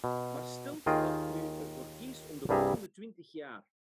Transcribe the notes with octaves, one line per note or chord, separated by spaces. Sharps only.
B2
D#2 D#3 F4 G#4 D#5 G5
C2 G2 G3 G#4 E5 A#5